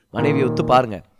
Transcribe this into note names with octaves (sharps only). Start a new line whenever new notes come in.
A#2 D#3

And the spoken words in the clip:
மனைவியை ஒத்து பாருங்கள்